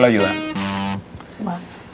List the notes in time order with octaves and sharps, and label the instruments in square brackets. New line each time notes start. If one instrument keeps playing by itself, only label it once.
[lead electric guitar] D#4
G2